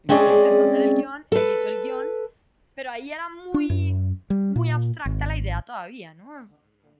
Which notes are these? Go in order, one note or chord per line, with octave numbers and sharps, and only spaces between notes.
G#3 C4 C#4 G#4 D5
A4 B4
D4
F#2
G3
A#2
G#1